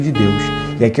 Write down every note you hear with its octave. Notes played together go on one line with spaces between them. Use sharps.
G1 D3 A3 D4 G#4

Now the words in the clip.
de Deus. E aqui